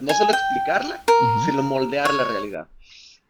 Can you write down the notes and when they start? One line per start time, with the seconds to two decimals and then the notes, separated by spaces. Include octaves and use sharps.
0.09 G#5
0.33 G5
1.08 A#4
2.05 C#5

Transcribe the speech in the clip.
No solo explicarla, sino moldear la realidad.